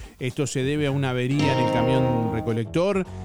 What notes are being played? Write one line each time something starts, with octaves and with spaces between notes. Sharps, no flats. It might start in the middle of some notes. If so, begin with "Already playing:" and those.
D#3 C4 A#4